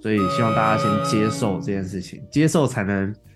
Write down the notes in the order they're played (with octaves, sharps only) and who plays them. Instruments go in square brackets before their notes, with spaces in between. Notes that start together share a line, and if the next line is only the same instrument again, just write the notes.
[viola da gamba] C#3 E3 C#4 [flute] D#6